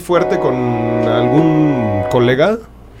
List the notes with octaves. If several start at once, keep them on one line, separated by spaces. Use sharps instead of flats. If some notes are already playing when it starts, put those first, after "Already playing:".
C#4 D#4 F#4 B4